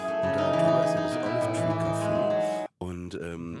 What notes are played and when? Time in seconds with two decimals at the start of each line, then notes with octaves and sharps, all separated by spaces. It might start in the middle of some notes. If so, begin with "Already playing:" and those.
Already playing: F#2 E4 G#4
0.08 A3
0.23 C#3
0.38 D#4
0.53 E3
0.68 D#4
0.82 G#4
0.97 D#4
1.11 B2
1.26 E4
1.41 A2
1.57 E3
1.70 E3
1.85 D#4
2.01 G#3
2.15 F#3
2.30 F#3